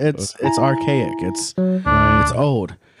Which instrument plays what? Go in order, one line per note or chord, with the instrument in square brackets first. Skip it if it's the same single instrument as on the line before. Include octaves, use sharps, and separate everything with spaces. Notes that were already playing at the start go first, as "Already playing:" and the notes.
[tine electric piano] E4 G#5 A#5
F#3
[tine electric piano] D2 [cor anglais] D4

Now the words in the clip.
It's it's archaic. It's Right. it's old.